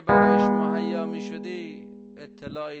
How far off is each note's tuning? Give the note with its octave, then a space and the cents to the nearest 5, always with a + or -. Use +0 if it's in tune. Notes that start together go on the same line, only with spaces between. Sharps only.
G#3 -35 B3 -25